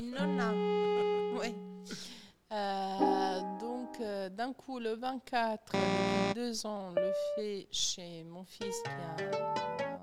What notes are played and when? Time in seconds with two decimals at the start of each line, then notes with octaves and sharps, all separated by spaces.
0.19 F#3 G#4
2.98 C4 D#4 G4 G#5
5.73 A#1 G3
6.97 D5
8.61 A#4
8.85 C#3
9.18 G3
9.33 A4
9.56 B4
9.79 C#4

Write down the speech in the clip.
nonna. oui. Euh, donc, euh, d'un coup, le 24, depuis deux ans, on le fait chez mon fils qui a